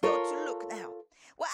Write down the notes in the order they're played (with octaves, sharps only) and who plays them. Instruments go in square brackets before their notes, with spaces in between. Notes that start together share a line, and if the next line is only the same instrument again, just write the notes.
[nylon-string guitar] F4 A4 A#4 C#5